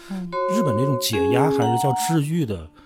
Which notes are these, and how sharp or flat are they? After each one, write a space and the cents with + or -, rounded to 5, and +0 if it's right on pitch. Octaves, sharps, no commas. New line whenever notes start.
F#4 +0 C#5 -40 C6 -35
C#4 -15 G#4 +0 G#5 +20
F#5 +0 A#5 +0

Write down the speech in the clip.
嗯日本这种解压还是叫治愈的，